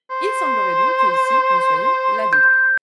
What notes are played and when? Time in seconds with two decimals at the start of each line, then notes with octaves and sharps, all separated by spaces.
0.10 C5
2.33 G6